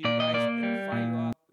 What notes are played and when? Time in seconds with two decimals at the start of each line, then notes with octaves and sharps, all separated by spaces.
0.04 A#2 D5
0.20 D#5
0.34 A#3 D5
0.63 G3
0.92 A#2